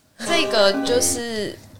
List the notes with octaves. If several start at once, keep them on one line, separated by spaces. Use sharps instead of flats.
G#3 C4 G4
D5 D#5 F5
C#4
F2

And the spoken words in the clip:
这个就是